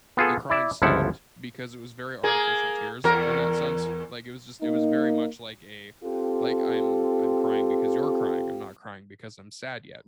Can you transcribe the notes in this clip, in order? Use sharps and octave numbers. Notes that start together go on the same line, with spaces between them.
B3 F4 G#4 A4
E4 D5 E5
G1 C#2 F3 E4 A4 F#5
A#3 G#4
E2 A#4
A#3 D#4
C4 F4 G4 A4